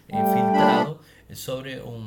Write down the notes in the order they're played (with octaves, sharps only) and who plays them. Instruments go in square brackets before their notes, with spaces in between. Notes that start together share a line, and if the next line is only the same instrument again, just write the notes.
[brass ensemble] G3 A3 [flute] G5
[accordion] A#2 D4 B5